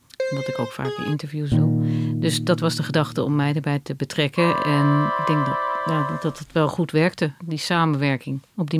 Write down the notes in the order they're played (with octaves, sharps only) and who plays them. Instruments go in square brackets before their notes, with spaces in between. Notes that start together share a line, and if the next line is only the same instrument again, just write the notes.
[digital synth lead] C5
G#4
[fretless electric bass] A#2 D#3
[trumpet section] E4 C5 D5 B5 C6 D6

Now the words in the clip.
wat ik ook vaak in interviews doe. Dus dat was de gedachte om mij erbij te betrekken. En ik denk dat, ja, dat, dat het wel goed werkte, die samenwerking op die